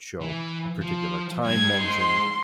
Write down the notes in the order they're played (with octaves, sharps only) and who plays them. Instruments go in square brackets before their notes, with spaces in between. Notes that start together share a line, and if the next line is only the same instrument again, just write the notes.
[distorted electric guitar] E3
F3
[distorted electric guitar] G2 [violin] G#6
[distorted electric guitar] G#3 D#4 [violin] C6